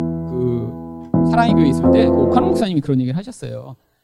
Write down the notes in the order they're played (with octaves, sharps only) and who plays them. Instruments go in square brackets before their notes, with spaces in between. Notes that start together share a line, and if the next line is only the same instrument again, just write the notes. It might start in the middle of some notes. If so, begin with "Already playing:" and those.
Already playing: [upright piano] E2 E3
E2 E3
E2 E3
[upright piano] F2 F3 [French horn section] E3 A3 C4 F4